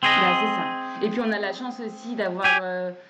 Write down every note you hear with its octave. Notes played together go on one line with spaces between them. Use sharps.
C4 G#4 D#5
G4 G#5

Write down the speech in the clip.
Bah, c'est ça. Et puis on a la chance aussi d'avoir euh,